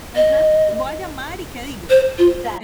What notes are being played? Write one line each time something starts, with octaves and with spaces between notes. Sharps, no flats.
D#5
C5
F4